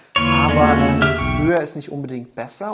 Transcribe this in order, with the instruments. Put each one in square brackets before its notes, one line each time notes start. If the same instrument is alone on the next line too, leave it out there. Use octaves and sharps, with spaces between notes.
[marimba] E2 D3 A#3 [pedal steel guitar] E3 F4 C#5
[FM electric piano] D3 [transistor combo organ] D#3 [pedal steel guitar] G#3 C#4 F#4 [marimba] B3
[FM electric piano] A#2 F4 [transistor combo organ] A3 A4 [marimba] G#4
[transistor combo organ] C#3 A3 E6
[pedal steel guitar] G4 E5 F6
[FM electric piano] B1 C#7 [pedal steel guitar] G5 [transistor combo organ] C#6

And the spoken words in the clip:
aber ähm, höher ist nicht unbedingt besser.